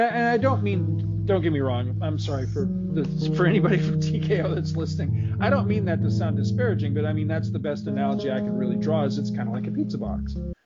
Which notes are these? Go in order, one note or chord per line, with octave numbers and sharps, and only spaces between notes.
E3
G#2
E3
A#1
G#2
G#2
E3
A#1
F#3
D#3
D#3
D#3
F#2
D#3
F#2
F#2
A2
G3
E3
A2
G3
E3
G3
E3
G#3
G#3
G#3
F3
A#2
F3
F3
F3
C#2
F3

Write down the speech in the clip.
I- and I don't mean, don't get me wrong. I'm sorry for the, for anybody from TKO that's listening. I don't mean that to sound disparaging, but I mean that's the best analogy I could really draw. Is it's kind of like a pizza box.